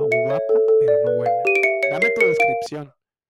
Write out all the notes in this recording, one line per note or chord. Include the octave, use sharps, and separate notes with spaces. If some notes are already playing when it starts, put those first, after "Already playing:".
Already playing: A4
E5 C#7
C#5
A4
A4
D5
B4
F5
G4 D#7
D7
E5 C#7
C#5 C#7
A#4 C7
A#4 C#7
F5 D7